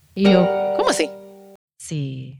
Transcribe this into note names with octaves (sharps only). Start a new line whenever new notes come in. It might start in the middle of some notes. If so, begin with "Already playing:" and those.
G3 A#4 F#5 A#5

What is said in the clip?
Y yo, ¿cómo así? Sí.